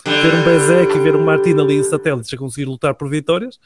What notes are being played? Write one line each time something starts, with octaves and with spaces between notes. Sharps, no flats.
D3 G3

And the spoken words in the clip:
ver um Bezek e ver um Martin ali em satélites a conseguir lutar por vitórias